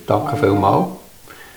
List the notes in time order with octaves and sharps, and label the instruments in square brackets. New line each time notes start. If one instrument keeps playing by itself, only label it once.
[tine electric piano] D3 [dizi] G5
[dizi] F5
[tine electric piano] D3
D3
[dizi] G5